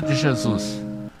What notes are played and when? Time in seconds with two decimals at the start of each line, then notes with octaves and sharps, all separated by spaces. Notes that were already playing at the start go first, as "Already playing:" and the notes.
0.02 D3 D#4 D#5
0.23 C4 C5
0.34 G#3
0.44 G#3 G#4
0.65 C3